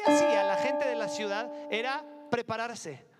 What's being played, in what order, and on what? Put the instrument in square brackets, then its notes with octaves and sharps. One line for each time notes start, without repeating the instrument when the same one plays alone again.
[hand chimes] D4 D5 A5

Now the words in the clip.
hacía la gente de la ciudad era prepararse,